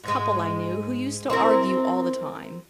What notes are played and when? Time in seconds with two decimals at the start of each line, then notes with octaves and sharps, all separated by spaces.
0.04 G#2 G#3
1.30 C4 E4 A#4